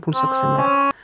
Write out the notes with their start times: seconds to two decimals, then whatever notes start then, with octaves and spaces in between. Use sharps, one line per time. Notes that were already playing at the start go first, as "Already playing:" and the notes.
0.14 C4
0.58 C#4